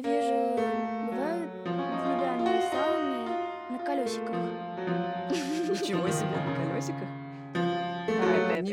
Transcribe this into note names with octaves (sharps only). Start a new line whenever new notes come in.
A#3
A3
F#3
F3
C#4
D#4
F4
F4
F4
F#4
D#4
F4
F4
A#3
A3
F3
F#3
F3
F3
D#3
D#3
C#3
C#3
F3
A3
F#3
A3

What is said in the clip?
вижу, бывают деревянные сауны на колесиках. Ничего себе, на колесиках. Да, они, это, они